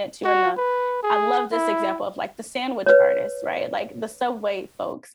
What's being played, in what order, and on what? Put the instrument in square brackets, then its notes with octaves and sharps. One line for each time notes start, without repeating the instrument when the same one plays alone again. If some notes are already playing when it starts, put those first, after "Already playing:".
[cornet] F#4
B4
G#4
E4
[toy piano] B4 C#5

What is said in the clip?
it to you in the I love this example of like the sandwich artists, right? Like the Subway folks,